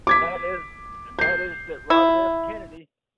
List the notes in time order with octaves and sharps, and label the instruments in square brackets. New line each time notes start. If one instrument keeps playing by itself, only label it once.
[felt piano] D6 G#6 B6
G6 C7
[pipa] E4